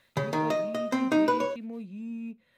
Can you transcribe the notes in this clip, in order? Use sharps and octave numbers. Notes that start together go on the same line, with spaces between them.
C#3
D#3
D#5
D#5
C4
D#4
B4
C#5